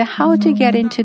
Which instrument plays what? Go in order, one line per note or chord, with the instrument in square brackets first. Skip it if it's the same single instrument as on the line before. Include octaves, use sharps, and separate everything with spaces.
[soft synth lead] G#3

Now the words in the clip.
how to get into